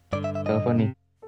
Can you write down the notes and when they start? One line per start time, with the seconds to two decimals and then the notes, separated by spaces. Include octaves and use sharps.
0.13 G2 D3 D5
0.24 E5
0.35 E5
0.46 D#5
0.79 C3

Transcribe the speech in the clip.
Telepon nih.